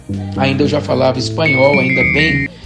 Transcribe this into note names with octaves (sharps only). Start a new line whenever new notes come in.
G2
G2
G2
A3
A2
C4 C#7
F#3 D7
C7
D#2 C#7
A#6
C#3